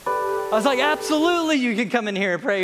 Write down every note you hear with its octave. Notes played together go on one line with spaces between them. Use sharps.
G4 A4 B4 D5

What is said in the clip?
I was like, absolutely, you can come in here and pray.